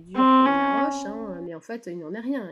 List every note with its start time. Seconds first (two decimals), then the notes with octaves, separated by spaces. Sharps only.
0.15 C4
0.46 C#4